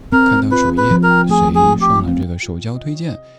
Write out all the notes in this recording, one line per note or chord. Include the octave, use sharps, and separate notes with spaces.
C4 A#4
F4 B4
B4
F3
A#4
A3 G#4
G#4
A3
G4
C4